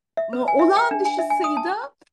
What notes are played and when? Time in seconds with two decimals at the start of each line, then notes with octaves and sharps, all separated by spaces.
0.17 E5
0.33 B4
0.48 G#5
0.59 E5
0.76 G5
0.91 D4
1.05 G#5
1.19 E5
1.30 G#5
1.44 D#6
1.57 A5